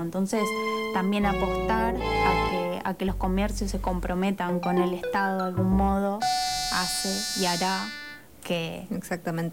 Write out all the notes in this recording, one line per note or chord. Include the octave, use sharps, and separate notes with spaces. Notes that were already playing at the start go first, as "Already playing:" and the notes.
A3 C6
A1 F#3 C#5
G2 A4 G#5 C6
F#1
F3
G5
F4
B4
G6
E6
A2
B1
D4 F#5